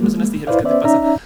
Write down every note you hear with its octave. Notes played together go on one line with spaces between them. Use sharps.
G#3 A#3
E4 B4 C5 D5 F5
B3 C#4 B4 C5 D5 E5
C#4 D#4 D5 E5 A#5